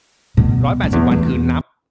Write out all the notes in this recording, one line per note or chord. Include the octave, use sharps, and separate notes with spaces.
B2
F#2
E2
E2